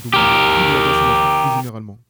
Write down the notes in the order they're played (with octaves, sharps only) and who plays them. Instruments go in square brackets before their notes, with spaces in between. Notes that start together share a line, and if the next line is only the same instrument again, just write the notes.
[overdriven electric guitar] G4 A#4